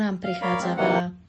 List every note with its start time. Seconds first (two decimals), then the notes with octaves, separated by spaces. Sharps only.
0.24 F5
0.42 A#4 C#5 D5 F5 B5
0.61 G#3 C4
0.77 C3 D#3 E3 G3 A#3 F#5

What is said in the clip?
nám prichádza veľa,